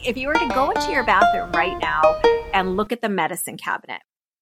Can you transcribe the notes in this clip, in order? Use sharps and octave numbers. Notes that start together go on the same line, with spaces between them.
A#4
G3
D4
F5
F4
B5
D#5
A#4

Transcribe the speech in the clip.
If you were to go into your bathroom right now and look at the medicine cabinet,